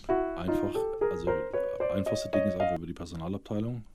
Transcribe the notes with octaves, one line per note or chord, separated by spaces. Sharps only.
E4 F#4
D#4 F4
G4 A4
G#4 A#4
A#4 C5
B4 C#5
C5 D5
C#5 D#5
C#5 D#5
D#5 F5